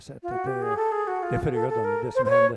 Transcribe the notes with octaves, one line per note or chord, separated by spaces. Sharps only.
F4
F#4
G4
G#4
A4
G#4
F#4
F4
A4
A4
A#4
C5
C5
C#5